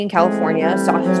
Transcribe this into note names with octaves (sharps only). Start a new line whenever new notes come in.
E3 G#3 A3 C4
G3
F#3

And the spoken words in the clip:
in California saw his